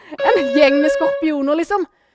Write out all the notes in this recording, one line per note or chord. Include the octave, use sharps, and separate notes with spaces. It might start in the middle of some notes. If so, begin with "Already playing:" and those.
C#5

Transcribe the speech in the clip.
En gjeng med skorpioner, liksom.